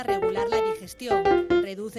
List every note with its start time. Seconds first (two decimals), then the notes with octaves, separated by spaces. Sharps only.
0.08 G4
0.22 A4
0.37 A#4
0.52 A4
1.11 G4
1.25 G4
1.31 F4
1.50 F4